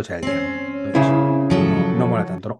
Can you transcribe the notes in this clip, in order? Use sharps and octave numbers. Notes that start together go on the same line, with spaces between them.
C4 C#4
C#3 E4
F3 F#3 A4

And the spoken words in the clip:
que echar el día. Entonces, no, no mola tanto.